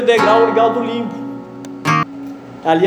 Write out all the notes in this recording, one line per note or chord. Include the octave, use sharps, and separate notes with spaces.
B2 F#3 C#4
D#3 A#3 D#4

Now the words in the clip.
degrau o degrau do limbo. Ali